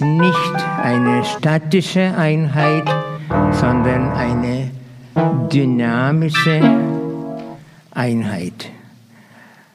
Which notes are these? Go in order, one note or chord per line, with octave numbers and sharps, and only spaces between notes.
A5
B4
D6
G5
G#5
C#5
G#4
G#3
F4 G#4 D5
G#4 C5 D5
D#1 G2
D#3 E3
D6 E6 G6 A6 B6
A#3 C#4 E4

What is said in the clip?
nicht eine statische Einheit, sondern eine dynamische Einheit.